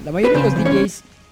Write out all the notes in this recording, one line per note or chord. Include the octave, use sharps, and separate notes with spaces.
B4
C#3 C4 C5
E3
C#4 C#5